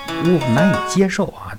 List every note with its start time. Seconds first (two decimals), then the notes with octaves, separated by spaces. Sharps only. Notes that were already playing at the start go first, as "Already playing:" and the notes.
Already playing: C#4
0.08 E3
0.25 E3
0.41 D#4
0.58 G#3
0.74 F#4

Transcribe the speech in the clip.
无难以接受啊。